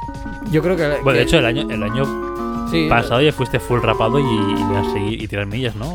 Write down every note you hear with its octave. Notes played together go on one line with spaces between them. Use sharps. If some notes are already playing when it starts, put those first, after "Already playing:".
Already playing: A#5
C#4
C#4
C#4
F#4
C#4
G#4 B5
E4
E4
G#4
A3
A3
C#6
C#4 C6
F4 C6
C#4 D6
A#3 D6
A#3
G#4
C#4
C#4
C#4
C#4 A#5
A4
F#4
C6
G4 B5
A#3 B5
C6
G4 A#5
D4 B5
A#3 A#5
A5
G4 A#5
F#4 A#5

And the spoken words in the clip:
yo creo que. Bueno, que- de hecho, el año, el año sí, pasado ya fuiste full rapado y, y a seguir y tirar millas, ¿no?